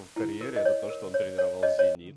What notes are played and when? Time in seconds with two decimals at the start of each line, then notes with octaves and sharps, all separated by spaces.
0.16 E4
0.41 A#4
0.56 D#5
0.65 C#5
0.90 A#4
1.14 C#5
1.38 C#5
1.63 C#5 D#5
1.79 C#5